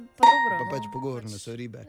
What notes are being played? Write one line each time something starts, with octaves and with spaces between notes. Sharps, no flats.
A#5